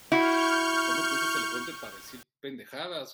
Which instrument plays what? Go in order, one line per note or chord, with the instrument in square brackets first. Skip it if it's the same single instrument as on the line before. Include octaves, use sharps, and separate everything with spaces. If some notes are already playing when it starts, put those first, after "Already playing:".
[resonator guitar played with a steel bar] E4 F#4 [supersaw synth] C#6 F6 G6